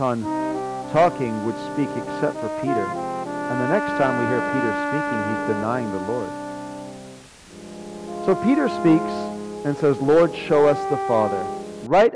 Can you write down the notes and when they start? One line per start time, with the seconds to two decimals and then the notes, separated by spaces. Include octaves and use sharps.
0.22 C3 G3 D#4
0.52 G4
0.82 D4
1.43 C3 D#3 G3
2.03 D4
2.33 D#4
2.63 C3 F3 G#3 F4
2.93 C4
3.25 D4
3.85 G2 F3 G#3
5.05 G2 D#3 G#3
5.66 D4
6.26 C3 G3
7.46 G2 F3 G#3
8.07 F4
8.67 G#2 F3 G#3
9.28 G#4
9.88 F2 D#3 G3
10.48 G4
11.08 G2 F3 G#3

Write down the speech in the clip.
on talking, would speak except for Peter. And the next time we hear Peter speaking, he's denying the Lord. So Peter speaks and says, Lord, show us the Father. Right